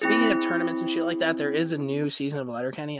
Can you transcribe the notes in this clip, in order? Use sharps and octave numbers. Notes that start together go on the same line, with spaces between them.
C4 E4 G#4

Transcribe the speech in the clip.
Speaking of tournaments and shit like that, there is a new season of Letterkenny.